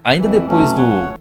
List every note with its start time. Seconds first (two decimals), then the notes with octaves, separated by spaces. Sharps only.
0.17 F2 E3
0.46 F#3 A3 C#4
0.77 C#5 F#5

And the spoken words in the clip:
Ainda depois do.